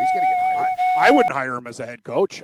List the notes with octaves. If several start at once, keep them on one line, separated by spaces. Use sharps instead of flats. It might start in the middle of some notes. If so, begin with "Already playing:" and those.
Already playing: F#5
F#5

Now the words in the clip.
He's going to get hired. I, I wouldn't hire him as a head coach.